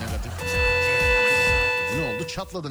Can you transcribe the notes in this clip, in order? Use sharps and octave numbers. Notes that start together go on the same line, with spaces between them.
B4 A5